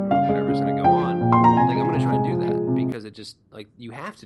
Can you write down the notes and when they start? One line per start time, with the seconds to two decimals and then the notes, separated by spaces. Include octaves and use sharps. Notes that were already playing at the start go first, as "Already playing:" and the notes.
Already playing: G3
0.11 C#3 F5
0.29 G#3
0.48 C#3
0.66 G#3
0.84 F3 G5
1.02 F3
1.21 A#2
1.32 C6
1.39 F3 A#5
1.57 C3 G#5
1.75 G#3
1.94 C3
2.12 G#3
2.30 F3
2.49 G#3
2.67 C3